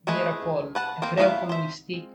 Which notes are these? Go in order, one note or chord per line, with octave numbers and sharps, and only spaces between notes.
G#3 A3 G#4 B4
B4 F#5 A5
A#3 C4 C5
A3 B3 E4 C#5 F5
C5 E5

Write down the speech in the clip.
Mirapol, Εβραίο κομμουνιστή